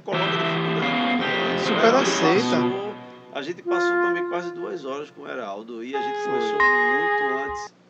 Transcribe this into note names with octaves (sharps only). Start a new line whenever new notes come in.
E3 G4 E5
B3 C#4 G#4 F5
F2 G4
F3 G#3 C4 F4 F#4 G#4
C#4 E4 G4 B4 C#5 D#5
B2
F4
G#4
C6 A#6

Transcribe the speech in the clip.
coloca dificuldade. É, né? super aceita. Passou, a gente passou também quase duas horas com o Heraldo e a gente Foi. conversou muito antes.